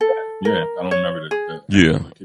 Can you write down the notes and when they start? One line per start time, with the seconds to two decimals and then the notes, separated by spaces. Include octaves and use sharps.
0.01 A4
0.45 A#4
0.91 C#5
1.31 G#4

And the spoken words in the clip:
Yeah, I don't remember the. the yeah,